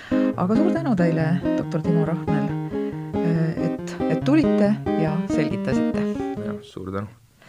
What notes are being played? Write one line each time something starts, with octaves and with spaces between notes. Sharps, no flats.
G#3 C4 D#4
A#2
G#3 C4 D#4
C#3
F3 C4 D#4
C#3
F3 C4 D#4
D#3
G#3 C#4 G#4
D#3
G#3 C#4 G#4
D#3
G#3 C#4 G#4
D#3
G#3 C#4 G#4
F3
C4 D#4 G4
F3
C4 D#4 G4
C#3
G#3 D#4 G4
C#3
G#3 D#4 G4
G3
A#3 D#4
G3
A#3 D#4
G#3
C#4 G4
G#3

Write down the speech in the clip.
Aga suur tänu teile, doktor Timo Rahnel, et, et tulite ja selgitasite. jah, suur tänu.